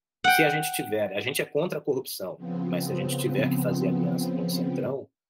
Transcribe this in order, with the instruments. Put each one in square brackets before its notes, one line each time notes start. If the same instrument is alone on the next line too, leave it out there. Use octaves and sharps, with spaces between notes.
[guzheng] F#5 G5
[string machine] C#3 F3 B3 C4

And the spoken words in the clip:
Se a gente tiver, a gente é contra a corrupção, mas se a gente tiver que fazer aliança com o Centrão